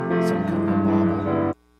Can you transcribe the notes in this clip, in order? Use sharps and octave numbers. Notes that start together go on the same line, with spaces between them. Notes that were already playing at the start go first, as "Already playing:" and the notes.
Already playing: C3 F3 A3
F3 A3
G2
E3 G#3
G2
E3 G#3
G2
D3 G3 B3 E4